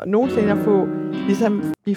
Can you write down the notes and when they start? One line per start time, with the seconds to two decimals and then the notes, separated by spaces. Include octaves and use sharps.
0.22 F#2 E3 F#3 B3 D#4 F#4
0.33 G3
0.45 D#3
1.13 G3 C4 E4 G4
1.58 D#3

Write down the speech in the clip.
nogensinde at få ligesom blive